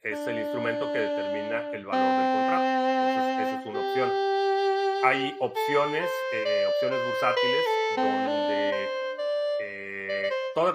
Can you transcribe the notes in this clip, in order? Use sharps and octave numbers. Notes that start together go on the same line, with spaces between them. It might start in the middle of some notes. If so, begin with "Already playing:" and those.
D4
C4
G4
A4
C5
D5
C5
B4
A4
C4
D4
C5
D5
D5
D5
C5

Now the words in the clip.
es el instrumento que determina el valor del contrato. Entonces, esa es una opción. Hay opciones, eh, opciones bursátiles, donde eh, todas